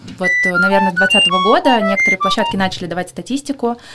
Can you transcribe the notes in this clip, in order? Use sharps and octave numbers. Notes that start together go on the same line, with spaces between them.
B6
F6
A5
F#6
F7
C#6
A#5
E5
C7
D6
A#5